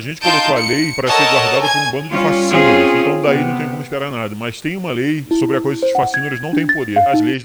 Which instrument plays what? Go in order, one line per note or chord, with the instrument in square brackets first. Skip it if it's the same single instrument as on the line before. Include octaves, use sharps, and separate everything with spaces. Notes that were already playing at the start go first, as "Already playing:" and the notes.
[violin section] D#4 F4 A5 G6 D7
C#7
A4 A#4 C#5 D#5 F#5 A5
G#5 G#6
[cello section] G3 C#4 F4
C4 C#4 F4 G#4
C3 B3
[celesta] E4
C5
F#5
G#6
D4
A6
F5
D#4